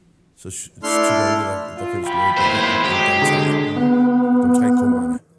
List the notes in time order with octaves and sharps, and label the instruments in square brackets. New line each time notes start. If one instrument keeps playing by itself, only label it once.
[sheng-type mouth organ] A3 D4 E4 A4 C6 F6
[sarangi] F4
[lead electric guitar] F#3 G5 [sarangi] B5
[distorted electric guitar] D#2 C5 [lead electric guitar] A2
[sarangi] F#3 [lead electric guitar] G#3 [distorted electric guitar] G4
[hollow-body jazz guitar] D3 G#4 A#5
[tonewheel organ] B3